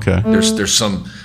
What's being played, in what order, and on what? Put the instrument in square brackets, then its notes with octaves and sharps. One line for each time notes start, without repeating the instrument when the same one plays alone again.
[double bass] A3